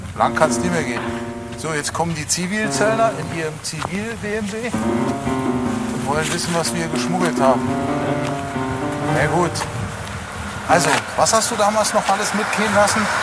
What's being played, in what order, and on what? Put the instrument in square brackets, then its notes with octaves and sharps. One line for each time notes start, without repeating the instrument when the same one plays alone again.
[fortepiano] A#2
B2
A#2
A#2
C#3
C3
C#3
A2
A#2
B2
C3
C#3
C3
B2
A2
A#2
B2
B2
B2
C3
C#3
C#3
D3
D3
C#3
C3
D3
D3
D#3
C#3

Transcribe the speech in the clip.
lang kann es nicht mehr gehen. So, jetzt kommen die Zivilzöllner in ihrem Zivil-BMW und wollen wissen, was wir geschmuggelt haben. Ja gut. Also, was hast du damals noch alles mitgehen lassen